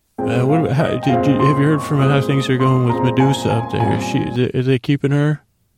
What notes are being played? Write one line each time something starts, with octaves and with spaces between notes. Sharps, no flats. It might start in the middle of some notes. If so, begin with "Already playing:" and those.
A#2 G#3 C4 G5
F5
D#5
G5
A#2 G#3 C4 F5
C6
C#6
A#2 G#3 C4 D#6
D#6
C6
A#2 G#3 C4 A#5
G#5
G#5
A#2 G3 C4 G#5